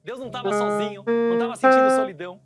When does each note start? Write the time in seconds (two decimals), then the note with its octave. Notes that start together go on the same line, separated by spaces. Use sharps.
0.44 G3
0.51 G#3
1.07 A#3
1.64 C4